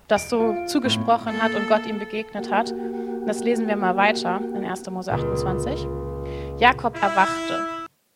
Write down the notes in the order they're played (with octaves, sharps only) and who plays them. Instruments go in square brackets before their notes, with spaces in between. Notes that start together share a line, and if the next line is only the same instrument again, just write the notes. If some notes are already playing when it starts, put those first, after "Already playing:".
[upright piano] D7
F4
A2
[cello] A#3 A4
[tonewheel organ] A#3 F#4 G4
[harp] C#2 A#2
[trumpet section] E4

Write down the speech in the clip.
das so zugesprochen hat und Gott ihm begegnet hat. Das lesen wir mal weiter in 1. Mose 28. Jakob erwachte.